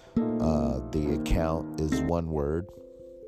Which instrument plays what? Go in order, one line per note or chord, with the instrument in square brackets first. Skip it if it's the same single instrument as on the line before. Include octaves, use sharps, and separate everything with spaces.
[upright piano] A#2 A3 D#4 A4 [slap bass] A#3
[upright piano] D#2 D#3 A#3
[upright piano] D3 A3 D#4 G4 [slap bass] C4